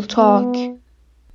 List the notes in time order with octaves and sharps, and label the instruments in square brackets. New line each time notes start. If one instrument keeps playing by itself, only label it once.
[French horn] B3